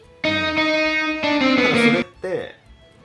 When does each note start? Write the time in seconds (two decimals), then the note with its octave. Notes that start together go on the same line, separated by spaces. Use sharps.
0.25 D#4
0.58 D#4
1.24 D4
1.41 C4
1.58 B3
1.75 A#3